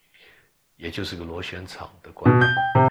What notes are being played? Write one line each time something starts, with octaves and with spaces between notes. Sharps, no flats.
B2
G6
G5
C3